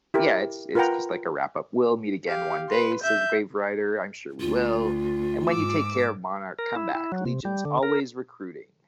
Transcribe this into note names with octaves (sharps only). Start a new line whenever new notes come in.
E4 G4 A#4
F4 A#4 B4 F#5 G5 A#5
G4 F5
B4 C6
E5 G6
D2 F4
G#2 D6 E6
A#4
E4
E4
F#3
C3
G3
D3
A#4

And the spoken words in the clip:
yeah, it's it's just like a wrap up. We'll meet again one day, says Waverider. I'm sure we will. And when you take care of Monarch, come back. Legion's always recruiting.